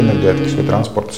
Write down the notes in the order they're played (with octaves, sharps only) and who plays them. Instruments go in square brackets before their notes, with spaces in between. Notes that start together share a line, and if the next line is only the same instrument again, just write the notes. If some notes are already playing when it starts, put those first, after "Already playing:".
Already playing: [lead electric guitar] C#3 [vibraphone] C4 C#4 D#4
[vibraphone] D#4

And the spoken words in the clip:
enerģētikas vai transporta